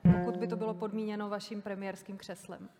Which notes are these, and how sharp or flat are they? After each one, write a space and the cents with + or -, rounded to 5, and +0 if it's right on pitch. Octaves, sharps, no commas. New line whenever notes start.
F3 +35